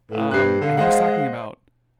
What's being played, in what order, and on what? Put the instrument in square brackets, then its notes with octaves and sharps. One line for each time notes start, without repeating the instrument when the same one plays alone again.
[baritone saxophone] A2 [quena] B4
[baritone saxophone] G2 [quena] C5 [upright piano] F#6 C7
[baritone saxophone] D3 [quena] F5
[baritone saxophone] G#3 [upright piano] C5 D#5 F#5